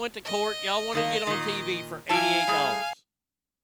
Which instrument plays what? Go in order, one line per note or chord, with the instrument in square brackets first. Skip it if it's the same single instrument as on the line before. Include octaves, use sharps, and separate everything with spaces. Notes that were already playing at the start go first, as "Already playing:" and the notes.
[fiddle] D#5
[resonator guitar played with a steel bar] F2 D#3 A#3
A#2 D#3
[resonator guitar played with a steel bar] E3 E4 A5 [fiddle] F5 G#5
[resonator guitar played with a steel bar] G3 A3 G#4